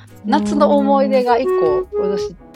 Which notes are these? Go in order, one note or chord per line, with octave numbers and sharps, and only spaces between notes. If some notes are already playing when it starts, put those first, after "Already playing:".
G#3
A#4
F#4
G#4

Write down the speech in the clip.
夏の思い出が一個今年